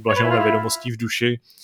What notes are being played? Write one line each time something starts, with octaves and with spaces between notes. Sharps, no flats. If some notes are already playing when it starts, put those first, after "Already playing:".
C#5
B4
E4
F4
E4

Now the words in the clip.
blaženou nevědomostí v duši